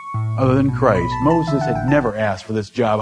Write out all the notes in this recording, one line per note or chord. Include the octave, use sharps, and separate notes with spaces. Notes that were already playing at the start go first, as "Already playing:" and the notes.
Already playing: C#6
A2
B1
B2
B1 B5
A5
E3
A5
D3 E5
F#5
G1 G5
A5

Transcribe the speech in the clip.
other than Christ. Moses had never asked for this job.